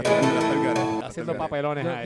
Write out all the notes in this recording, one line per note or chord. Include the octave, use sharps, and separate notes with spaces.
A2 E3 G#3 A3 G#4
A3 A4
A3 A4
F#3 F#4